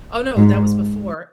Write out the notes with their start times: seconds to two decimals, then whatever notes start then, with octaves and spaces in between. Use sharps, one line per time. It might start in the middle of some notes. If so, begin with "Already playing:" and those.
0.37 G#2